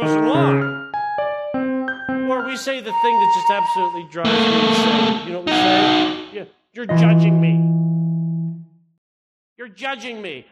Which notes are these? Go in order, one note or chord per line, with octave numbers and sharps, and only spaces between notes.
D#3
C#3
F6
G#5
D5
C4
G6
C4
F6
A#5
A3 A#3
D#4 F#4
E3 F4 D#5